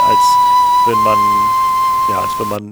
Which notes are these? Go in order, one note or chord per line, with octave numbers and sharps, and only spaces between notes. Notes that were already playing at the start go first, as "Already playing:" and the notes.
Already playing: B5
C6